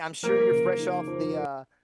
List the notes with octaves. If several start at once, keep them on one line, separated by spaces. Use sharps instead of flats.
F3 A#3 A#4
C#3
D#4
F3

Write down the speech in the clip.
I'm sure you're fresh off the uh,